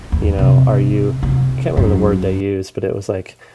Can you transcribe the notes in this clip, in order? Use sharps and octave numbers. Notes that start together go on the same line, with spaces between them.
E2
C3
C3
F#2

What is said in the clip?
you know, are you, I can't remember the word they used, but it was like